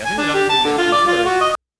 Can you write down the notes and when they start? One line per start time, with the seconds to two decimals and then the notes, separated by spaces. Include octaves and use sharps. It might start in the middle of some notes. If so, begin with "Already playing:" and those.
0.06 G#5
0.18 D4
0.34 G4
0.49 A5
0.65 D3
0.78 F4
0.92 D5
1.08 F4
1.25 F#4
1.41 D#5